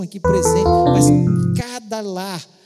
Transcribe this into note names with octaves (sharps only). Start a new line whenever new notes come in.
E2 B4
E3 A4
E2 F4
C3 D4
F3
G#2